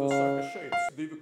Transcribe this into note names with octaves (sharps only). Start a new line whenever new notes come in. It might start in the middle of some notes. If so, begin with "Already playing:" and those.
Already playing: C#3
F5
F5